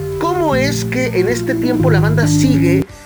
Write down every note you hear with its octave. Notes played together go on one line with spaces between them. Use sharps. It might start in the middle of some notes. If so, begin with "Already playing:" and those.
Already playing: G1 F2 D3 G4
A#1 A#2 F3 A3
F#4
F4
E4
D#4
A1 G#2 D#3 F4
D4
C#4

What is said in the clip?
¿cómo es que en este tiempo la banda sigue